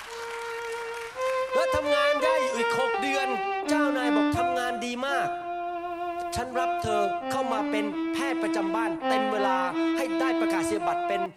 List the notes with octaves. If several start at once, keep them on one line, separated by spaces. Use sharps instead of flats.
A#4
C5
C5
D5
C5
A#4
G4
D4
D4
F4
F4
F4
F4
F4
C4
D4
E4
C4
C4
E4
E4
F4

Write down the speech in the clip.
แล้วทำงานได้อีกหกเดือนเจ้านายบอกทำงานดีมากฉันรับเธอเข้ามาเป็นแพทย์ประจำบ้าน เต็มเวลาให้ได้ประกาศเสียบัตรเป็น